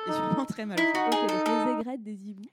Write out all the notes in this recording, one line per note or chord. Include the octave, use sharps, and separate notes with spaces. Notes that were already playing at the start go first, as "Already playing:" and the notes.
Already playing: A4
D#4
D#4 E4
F#4
G#4
A4
A4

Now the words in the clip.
Et sûrement très mal fait. Ok, donc les aigrettes des hiboux.